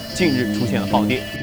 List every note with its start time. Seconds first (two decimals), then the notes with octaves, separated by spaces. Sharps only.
0.21 G#2
0.45 G#2
0.68 G2
0.90 G#2